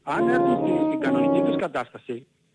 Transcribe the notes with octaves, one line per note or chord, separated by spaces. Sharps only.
D#2 C#3 F3 F4
D#4
F2 D#3 F#3 C#4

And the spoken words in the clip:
Αν έρθουν στη, στην κανονική τους κατάσταση,